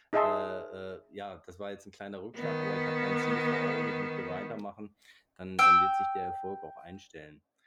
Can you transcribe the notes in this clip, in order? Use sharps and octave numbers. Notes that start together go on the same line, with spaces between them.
D#4 G#4 D#5 E5 A5 C6
D#3 B3
G5 E6